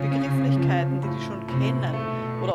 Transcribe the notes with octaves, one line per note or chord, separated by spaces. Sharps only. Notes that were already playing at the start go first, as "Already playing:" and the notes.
Already playing: C#3 F3 C#4
C#4
F3
A2
A2 C3
B2 A3